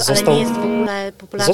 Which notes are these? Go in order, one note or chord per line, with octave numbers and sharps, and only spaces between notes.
G#3 B3
A#3
G#3
A#3